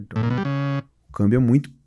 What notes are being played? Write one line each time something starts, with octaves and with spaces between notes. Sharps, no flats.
A2
A#2
B2
G3
C#3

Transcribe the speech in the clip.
Então, o câmbio é muito,